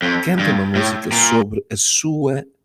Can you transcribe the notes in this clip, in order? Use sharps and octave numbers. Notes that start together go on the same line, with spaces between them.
F2
G2
A2
A#2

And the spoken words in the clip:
canta uma música sobre a sua